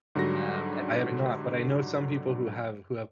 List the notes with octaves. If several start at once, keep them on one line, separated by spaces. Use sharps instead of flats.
G#2 D3 F#3 G3 F#4 A#6